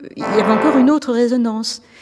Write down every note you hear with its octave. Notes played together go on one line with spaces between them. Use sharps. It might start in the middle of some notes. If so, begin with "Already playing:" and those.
A1 F2 C3 F3 G3 A3